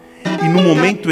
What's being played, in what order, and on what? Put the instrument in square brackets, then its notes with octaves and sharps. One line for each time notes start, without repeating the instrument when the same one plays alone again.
[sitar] F3 D#4
G4
C#5
A#3 B3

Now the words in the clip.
e no momento